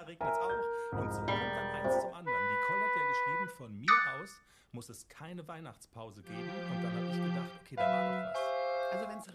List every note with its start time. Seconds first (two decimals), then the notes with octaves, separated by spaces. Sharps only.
0.21 A#4 C#5 E5 G#5
0.49 G6
0.92 C2 F2 G#2
1.28 E1 G3 D5
1.84 C3
2.26 B4
3.88 D6 D#6 F#6 A6 C#7
6.22 F3 G4 G6
7.77 F#3 B4 E5 F5
8.35 G4 C5 G#5 C#6